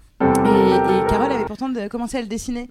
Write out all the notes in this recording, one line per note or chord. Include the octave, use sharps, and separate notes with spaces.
E2 C3 G3 C4 A4
A#4
A4
G4
A4
A#4